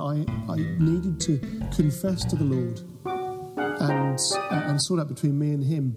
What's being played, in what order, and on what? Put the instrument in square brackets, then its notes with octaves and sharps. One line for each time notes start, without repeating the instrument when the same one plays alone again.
[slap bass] A2
G2
D2
E3
A3
F#1
F3
A2
A#1
G#2
F3
[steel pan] F#4 D6
D4 G#4 F5 F#5
D#4 F4 G#4 C5 G5 A#5
G4 D5 G5 D#6
D4 D#5 F#5 G5 D6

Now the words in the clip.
I, I needed to confess to the Lord and, uh, and sort out between me and Him.